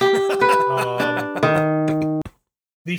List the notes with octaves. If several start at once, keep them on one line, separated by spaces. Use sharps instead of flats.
G4
B4
D4
D#3